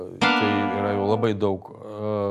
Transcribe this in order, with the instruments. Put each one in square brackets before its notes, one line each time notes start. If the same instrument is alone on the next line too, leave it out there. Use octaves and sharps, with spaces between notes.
[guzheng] A#3 B3 D4 B4 F5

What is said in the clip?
tai yra jau labai daug